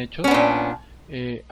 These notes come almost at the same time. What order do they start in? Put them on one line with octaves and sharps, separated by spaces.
C#4 B3 D4 A#2